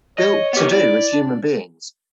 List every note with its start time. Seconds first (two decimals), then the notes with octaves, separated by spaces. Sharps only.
0.18 C#5 D#5
0.53 B3 G4
0.73 E4 D5
1.12 D4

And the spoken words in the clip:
built to do as human beings.